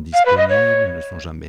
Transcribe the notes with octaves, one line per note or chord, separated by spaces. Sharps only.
F5
B4
D#5
C#5